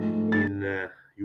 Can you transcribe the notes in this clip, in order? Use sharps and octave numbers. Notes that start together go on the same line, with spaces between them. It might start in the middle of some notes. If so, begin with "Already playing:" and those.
Already playing: G#2 F3 A3
A6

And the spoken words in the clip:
in uh, mm.